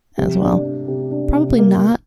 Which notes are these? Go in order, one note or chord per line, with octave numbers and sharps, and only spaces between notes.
C3
D4
D4
C3
D4
C3
A#3